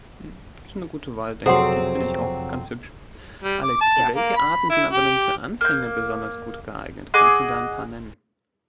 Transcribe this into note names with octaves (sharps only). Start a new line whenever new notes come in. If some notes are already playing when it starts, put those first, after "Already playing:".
F2 C3 F#3 C4 G#4 A4 F#5 C6
G3
D6
A5
A#3
B5
E4
G4
A#3 G6
G#4 D#5 F#5 D6